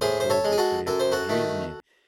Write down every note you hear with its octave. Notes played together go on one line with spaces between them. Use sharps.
A2 G#4 C5
C5
A4 C#5
G#3
G#4
F#4 A4
F#2 A4
C5
F#4 A4
D#3 A3